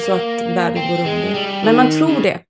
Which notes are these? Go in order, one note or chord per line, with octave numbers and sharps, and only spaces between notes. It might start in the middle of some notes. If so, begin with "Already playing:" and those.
Already playing: A#3
C4
G#3
G3
D#3
C#3